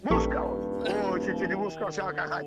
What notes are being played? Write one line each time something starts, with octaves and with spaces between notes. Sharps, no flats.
D#1 A#1 G2 G4 A4 A#4 C#6 B6